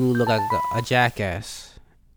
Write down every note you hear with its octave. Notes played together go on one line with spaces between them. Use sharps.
G6
A5
A5
B5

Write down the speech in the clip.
look like a, jackass